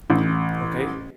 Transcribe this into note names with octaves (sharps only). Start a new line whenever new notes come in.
A1